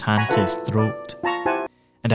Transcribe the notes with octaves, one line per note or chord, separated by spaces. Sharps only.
F#5 G#5 A#5 B5 C#6
E4 F4 A4 B4 F#5
D5
F4 A5 A#5 C#6
E4 G4 C5 F#5 G#5 A5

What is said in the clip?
hand to his throat, and